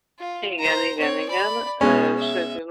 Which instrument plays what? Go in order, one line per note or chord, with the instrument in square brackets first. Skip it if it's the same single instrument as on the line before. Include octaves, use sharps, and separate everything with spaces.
[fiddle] F4
C5 A#5
C4 C#5
D5 B5
[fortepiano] B2 G#3 C#4 [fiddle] C#5
[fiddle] E5